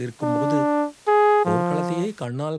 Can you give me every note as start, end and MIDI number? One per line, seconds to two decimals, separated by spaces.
0.22 0.86 62
1.07 1.44 68
1.45 2.04 53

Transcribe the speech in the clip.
இருக்கும்போது போர்க்களத்தையே கண்ணால்